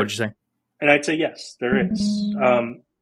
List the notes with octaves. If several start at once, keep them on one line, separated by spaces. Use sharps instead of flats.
G#3
F#3
A3
G#3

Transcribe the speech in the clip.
what did you say? And I'd say yes, there is. Um,